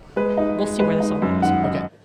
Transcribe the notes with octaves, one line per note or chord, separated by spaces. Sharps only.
G#3 B4
D#4
G#3
G#3 B4
D#4
F#2
D#3 F#5
D#4